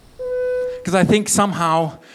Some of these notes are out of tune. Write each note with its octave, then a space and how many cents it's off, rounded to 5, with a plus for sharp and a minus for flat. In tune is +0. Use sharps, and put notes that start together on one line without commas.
B4 +25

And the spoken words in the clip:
Because I think somehow,